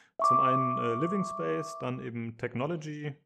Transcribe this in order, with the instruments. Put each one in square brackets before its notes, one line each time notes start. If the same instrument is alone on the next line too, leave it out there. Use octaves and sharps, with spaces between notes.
[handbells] E5 C#6 D6